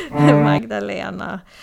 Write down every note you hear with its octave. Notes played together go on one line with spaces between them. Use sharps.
D3